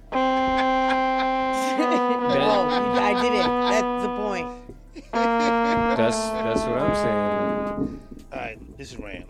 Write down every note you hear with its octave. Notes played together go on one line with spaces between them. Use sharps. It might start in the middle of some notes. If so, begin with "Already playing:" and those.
C4
B3
B3
A#3
A3
G#3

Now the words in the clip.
no, you, I did it. That's the point. That's that's what I'm saying. Like, All right, this is Rand.